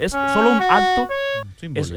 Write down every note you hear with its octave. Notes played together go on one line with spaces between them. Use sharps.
C#4
F#4
C#5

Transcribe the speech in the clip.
Es solo un acto, es Simbólico.